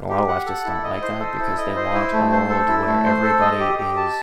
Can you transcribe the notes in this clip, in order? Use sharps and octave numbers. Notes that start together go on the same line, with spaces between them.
G4
F#5
A4
E4
D#5
C5
A4
E4
D#5
C5
E4
A3
C5
A4
E4
A3
C5
A4
D#5
G4
G4
A5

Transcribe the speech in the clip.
A lot of leftists don't like that because they want a world where everybody is